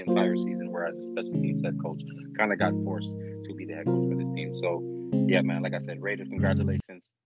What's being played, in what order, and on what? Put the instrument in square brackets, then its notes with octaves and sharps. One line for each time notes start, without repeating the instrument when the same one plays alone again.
[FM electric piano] F#3 A#3 F4 C5
C3 D#3 G#3 C#4
G#2 F3 G#3 D#4 A#4
C3 F#3 C4 F4 A#4
C#3 G#3 C4
F#2 C#3 G#3